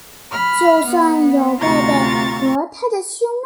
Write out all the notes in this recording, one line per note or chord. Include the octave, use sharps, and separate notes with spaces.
B5 F6
B3
D2 C3 F4 A#5 C#6 A6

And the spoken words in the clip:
就算有贝贝和他的兄